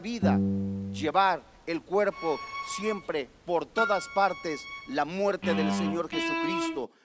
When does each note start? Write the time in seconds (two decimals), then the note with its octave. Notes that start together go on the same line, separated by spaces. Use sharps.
0.22 G2
2.14 C#6
3.78 C#6 F6
5.43 G2
6.13 E4